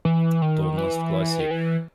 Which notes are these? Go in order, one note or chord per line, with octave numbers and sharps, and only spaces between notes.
E3
D#3
E3
D#3
E3